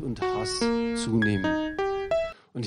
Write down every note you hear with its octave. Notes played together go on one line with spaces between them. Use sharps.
F#4
A#3
G#6
D#4
G4
E5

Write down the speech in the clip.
und Hass zunehmen. Und